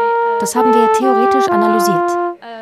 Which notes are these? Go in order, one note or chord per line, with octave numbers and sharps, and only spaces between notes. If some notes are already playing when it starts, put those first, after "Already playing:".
Already playing: A#4
A4
G4
F4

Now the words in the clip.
Das haben wir theoretisch analysiert.